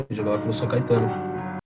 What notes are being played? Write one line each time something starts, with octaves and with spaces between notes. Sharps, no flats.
G1 G2 F#3 D#4
G1 G2 F#3
G4
G1 G2 F#3 F#4
G1 F#3